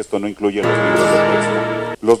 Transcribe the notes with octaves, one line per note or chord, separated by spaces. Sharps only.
A#2 G#3 E4 A4 A#4 C#5
D#3 A#3 D4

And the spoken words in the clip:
esto no incluye los libros de texto. Los